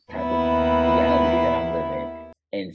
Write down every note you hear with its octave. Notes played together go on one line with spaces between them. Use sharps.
D#2 B3 E4